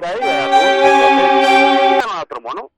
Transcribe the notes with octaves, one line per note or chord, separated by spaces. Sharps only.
C#4 G4 G5
G5
G#5
G5